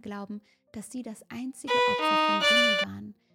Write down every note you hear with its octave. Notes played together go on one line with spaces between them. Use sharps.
B4
D#4
D5 F#6